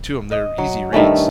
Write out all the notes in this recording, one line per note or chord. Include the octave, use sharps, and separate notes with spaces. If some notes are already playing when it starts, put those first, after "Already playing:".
D#5
F#3
G2 D#3 A3 C#4